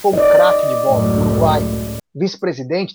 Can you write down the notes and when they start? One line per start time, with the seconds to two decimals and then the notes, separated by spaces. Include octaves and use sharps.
0.13 D5 D#5
0.90 C#2 F#2 A2